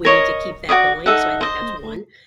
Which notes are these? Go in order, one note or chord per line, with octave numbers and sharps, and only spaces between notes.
A#4 C#5 D#5
F#4 C#5 D5 D#6
D#4 A4 E5 F#5
C5 D#5